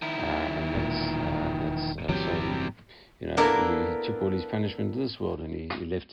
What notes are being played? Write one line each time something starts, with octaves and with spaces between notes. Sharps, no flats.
D#3 E4
E1 A#2
G1 C3 E3 F#3 G3
A#3 B3 D4 E4 A4 A#4